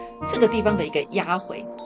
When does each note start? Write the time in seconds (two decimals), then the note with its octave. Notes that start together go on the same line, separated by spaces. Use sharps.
0.21 F2 D3 D#4
0.36 B3 A#4
0.53 E2
0.67 C#3 A3 A#4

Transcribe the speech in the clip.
这个地方的一个压回。